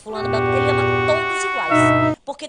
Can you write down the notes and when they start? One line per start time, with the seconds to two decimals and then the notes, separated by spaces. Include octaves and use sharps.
0.15 E2 G2 A#2 F#4 G4
1.70 D2 G2 B2 D#4 E5